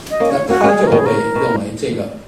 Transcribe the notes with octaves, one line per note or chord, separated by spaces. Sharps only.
D#5
A#3 C#4
C#5
A#3 C#4 F#4
A#3 C#4
G#4
A#4
B2 D#3
G#4
C#3 A#4
B2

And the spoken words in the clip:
那他就会认为这个